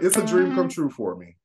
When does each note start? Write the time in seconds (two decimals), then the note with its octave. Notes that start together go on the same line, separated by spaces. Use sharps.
0.15 A3
0.38 C#4
0.51 C4